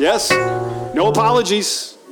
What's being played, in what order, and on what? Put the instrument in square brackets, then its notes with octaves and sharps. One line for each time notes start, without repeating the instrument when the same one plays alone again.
[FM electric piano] D5 G#5
[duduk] A#2 [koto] F#4 [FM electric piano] C5 F#5
[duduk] D3